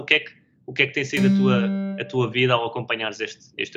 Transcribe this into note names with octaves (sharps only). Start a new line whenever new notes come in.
G3